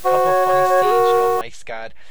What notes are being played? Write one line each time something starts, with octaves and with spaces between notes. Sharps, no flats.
F#4 C5
C#5
C#5
C#5
G#4
A#4